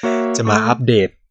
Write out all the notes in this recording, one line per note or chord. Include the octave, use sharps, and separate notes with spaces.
A#3 F#4 C#5 E5
A3 C#6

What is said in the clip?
จะมาอัปเดต